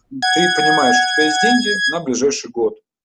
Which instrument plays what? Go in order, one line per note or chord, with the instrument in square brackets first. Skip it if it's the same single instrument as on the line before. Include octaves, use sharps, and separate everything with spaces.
[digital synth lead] F#5 [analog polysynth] G#6